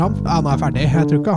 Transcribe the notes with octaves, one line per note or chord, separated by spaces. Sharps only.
G1
C#2
D#2
A#1
D3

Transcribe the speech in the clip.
han, han er ferdig. Jeg tror ikke